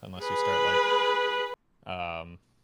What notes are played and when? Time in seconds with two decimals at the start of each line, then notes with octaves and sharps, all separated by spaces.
0.19 G#4 B4